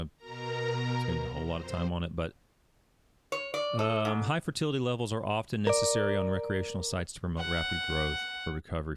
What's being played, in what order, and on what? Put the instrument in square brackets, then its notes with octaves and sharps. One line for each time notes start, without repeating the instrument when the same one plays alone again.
[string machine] B2 A#4 A#5
F2 C5
[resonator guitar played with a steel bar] C#5
D5
A4
G#2
[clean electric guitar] A#4 D5
[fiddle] F#5